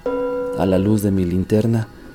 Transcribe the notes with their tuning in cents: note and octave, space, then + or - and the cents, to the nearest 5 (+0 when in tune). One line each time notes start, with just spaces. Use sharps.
C#4 -25 B4 +0